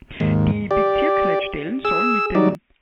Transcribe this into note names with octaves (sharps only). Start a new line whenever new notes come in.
D#2 G#2
G4 D5
G#4 E6
F#3 G3 D#4 D5